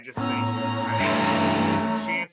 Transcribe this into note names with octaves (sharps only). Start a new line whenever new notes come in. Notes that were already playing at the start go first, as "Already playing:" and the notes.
A2 B3 C#4 A#5 E6
G2 E3 A3 E5 C6